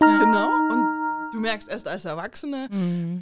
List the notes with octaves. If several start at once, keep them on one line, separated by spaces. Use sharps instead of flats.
D#4 A#5 F6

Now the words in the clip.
ja. Genau. Und du merkst erst als Erwachsene, Mhm.